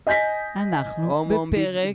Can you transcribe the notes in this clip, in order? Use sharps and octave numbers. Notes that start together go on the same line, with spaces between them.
D#5 G#5 G6 A#6 B6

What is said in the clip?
אנחנו הומו בפרק...